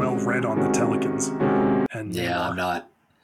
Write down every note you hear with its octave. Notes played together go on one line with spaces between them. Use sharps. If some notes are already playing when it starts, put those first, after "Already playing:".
Already playing: C3 D#3 G#3 C#4 F#4
C3 D#3 G#3 C#4 F#4
C3 D#3 G#3 C#4 F#4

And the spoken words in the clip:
well read on the Talokans. And Yeah, I'm not.